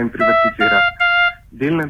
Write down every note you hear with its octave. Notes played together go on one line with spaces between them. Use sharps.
E5
F5
F5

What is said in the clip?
in privatizira. Delne